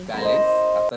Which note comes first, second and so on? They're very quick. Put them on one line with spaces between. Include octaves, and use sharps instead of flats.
B5 A#5 C5 D#5